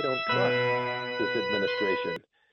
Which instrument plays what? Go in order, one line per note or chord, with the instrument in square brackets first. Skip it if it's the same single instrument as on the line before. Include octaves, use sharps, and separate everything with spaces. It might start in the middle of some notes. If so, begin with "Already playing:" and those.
Already playing: [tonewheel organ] E5 E6
[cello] B2 [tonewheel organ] B4 B5
[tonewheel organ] C6
B4 B5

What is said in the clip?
don't trust this administration.